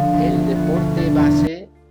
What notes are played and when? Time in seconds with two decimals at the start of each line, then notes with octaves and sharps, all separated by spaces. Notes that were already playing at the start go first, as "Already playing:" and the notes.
Already playing: D3 F3
0.13 D2
0.33 D2
0.55 B3
0.75 B2
0.97 D4
1.17 E2